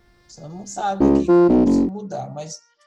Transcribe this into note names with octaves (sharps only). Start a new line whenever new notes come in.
C#2
F3
B1
F#1